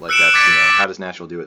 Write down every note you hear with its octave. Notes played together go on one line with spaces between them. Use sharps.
E6 F#6 C#7 D7 E7
D6 G#6 A6 B6 C#7 D7
D6 A6 D7
D6 B6